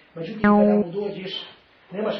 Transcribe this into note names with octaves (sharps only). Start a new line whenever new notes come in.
G#3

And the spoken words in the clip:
međutim kada mu dođeš, nemaš